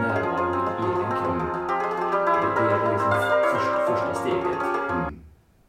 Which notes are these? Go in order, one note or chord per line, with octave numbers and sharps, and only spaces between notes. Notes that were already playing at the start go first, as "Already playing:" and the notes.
Already playing: C#4 A#4
G#3
G#4
F3
F3 F4
C4
G#3
F3
F3
C4
G#3
F3
F3
C4 G4
G#3 G#4
G#4
F3 G4
G3 G4
E4
G#4
C4
G3 A#4
G3
E4
C4 C5
G3 F5
F5
G3 A#4
E4 C#5
C4 C5
C5
G3 C#5
F3 E5
C#4
A#3
F3 C#5
F3 G#4
G#4
C#4 G4
A#3 G#4
F3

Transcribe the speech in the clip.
närvaro, min egen kropp. Mm. Det, det, det, är liksom först, första steget. Mm.